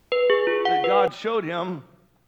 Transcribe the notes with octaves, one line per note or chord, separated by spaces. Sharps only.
B4
G#4
F4
F#5
B4